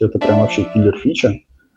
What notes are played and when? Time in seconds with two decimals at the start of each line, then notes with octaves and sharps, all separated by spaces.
0.21 F3 D4 D5 E5